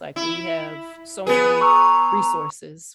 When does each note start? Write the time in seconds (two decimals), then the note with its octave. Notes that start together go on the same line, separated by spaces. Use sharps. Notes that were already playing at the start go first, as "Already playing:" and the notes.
0.16 E4
1.27 B3 G#4 B4
1.61 A#5 C#6 E6